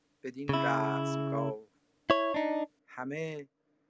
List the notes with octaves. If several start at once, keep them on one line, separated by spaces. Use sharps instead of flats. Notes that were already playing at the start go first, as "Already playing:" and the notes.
C#3 E4
E4 C#5
D4 D#4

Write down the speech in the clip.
بدین رزمگاه. همه